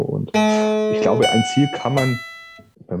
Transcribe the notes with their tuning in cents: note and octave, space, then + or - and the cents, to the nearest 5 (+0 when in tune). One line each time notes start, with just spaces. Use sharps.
A3 -45
F#5 +5
E5 +15